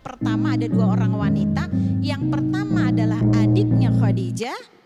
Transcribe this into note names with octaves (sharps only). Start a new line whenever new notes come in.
A#1 A#2 G#3 C4 D#4
A#2 F#3 C#4
F2 D#3 G#3
G#2 F#3 C4
C#2 C3 F#3 A#3 D#4
A#1 A#2 F3 G#3 D#4
A#1 A#2 G#3 D#4
A#2 F3 G#3 C4